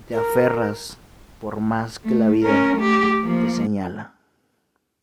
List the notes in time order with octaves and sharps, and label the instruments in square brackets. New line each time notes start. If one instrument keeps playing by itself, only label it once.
[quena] A#4
[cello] A3
C#4 A#4
A3 G4
F3 A#3